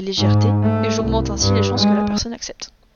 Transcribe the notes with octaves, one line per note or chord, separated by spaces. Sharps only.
G#2
A3
C2
G2
G#3